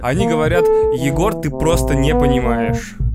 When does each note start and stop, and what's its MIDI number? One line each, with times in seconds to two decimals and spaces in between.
0.18 0.43 58
0.54 0.96 69
0.98 1.41 52
1.51 2.08 48
2.10 2.40 59
2.43 2.77 58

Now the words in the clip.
они говорят, Егор, ты просто не понимаешь.